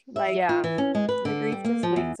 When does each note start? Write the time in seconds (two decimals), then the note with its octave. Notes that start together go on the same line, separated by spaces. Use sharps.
0.16 E5
0.49 F4
0.64 E3
0.78 C#4
0.95 G#3
1.09 B4
1.25 D3
1.52 G3
1.65 A#3
1.83 F3
1.96 E2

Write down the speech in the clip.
Like yeah. the grief just waits